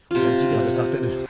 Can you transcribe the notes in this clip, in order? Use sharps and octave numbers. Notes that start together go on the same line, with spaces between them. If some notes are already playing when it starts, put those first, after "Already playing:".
C3 F4